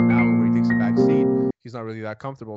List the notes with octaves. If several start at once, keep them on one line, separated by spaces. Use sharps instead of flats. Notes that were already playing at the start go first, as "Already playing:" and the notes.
Already playing: A#2 F3 A#3 C7
C#7
C7
A#6
C3 G3 A#3